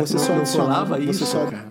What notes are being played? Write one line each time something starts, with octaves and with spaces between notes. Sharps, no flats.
B3
C4
B3
C4